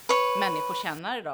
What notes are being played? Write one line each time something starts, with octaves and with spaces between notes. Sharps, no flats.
B4 C#5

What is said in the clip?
människokännare då.